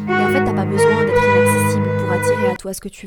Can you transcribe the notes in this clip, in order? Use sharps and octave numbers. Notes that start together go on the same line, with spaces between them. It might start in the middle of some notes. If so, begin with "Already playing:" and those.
Already playing: G#2 D#3
F#4
A#4
B4
B4